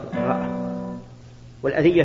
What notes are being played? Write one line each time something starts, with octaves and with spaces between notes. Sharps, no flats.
F#3 B3 D5